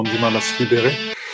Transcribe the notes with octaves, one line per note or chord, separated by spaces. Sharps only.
G3
G#3
A3
A3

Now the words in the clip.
ont du mal à se libérer